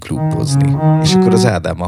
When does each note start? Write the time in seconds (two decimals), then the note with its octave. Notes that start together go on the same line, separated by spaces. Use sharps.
0.16 D#3
0.47 C#3
0.78 D#3
1.09 F#3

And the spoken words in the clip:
klubozni. És akkor az Ádámmal